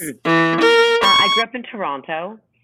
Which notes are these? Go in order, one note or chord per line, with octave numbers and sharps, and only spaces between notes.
E3
A#4
C#6